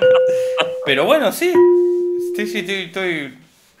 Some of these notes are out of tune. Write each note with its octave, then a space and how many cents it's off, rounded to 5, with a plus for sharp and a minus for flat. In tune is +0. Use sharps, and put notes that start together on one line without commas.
C5 -40
F4 +20